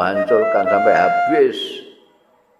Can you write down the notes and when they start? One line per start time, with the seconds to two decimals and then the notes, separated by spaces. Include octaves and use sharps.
0.14 D#5
0.27 D#5
0.42 E5
0.55 F5
0.65 E5
0.75 F5